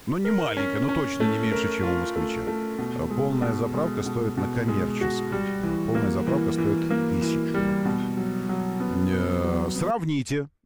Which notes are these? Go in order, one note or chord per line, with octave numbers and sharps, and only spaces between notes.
A#4
C#4
C#4
A3
A#4
F4
A3
A3
B2
G#3
B2
G#3
B2
B2
G#3
F#4
G3
E3
A#3
E3
E3
A#3
E3
G3
B2
F#3
F#3
B3
B3
F#3
B3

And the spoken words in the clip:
Ну, не маленькая, но точно не меньше, чем у москвича. Э, Полная заправка стоит на коммерческой. э, Полная заправка стоит тысячу рублей. Э, Сравните